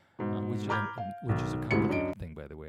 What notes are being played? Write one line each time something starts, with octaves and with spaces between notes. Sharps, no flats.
G#2 B2
A#5 B5 D6 F6 G6 G#6
F5
B1 D#3
A1 D2 C3 G#3 E4 C#7
F#2 D4 D#5 D7